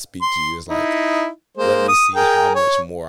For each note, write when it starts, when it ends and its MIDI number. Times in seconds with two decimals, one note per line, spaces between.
0.22 0.56 84
0.70 1.28 63
0.70 1.28 64
1.57 1.88 56
1.57 1.88 58
1.57 1.88 72
1.89 2.08 87
2.15 2.54 68
2.15 2.54 70
2.15 2.54 79
2.55 2.80 73